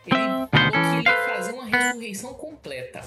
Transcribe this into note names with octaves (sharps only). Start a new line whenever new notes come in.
C4 E5
D2 B2 D#3 B3 F#4 C5
E3 C#4 A4
A4 B4 C5 F5
B3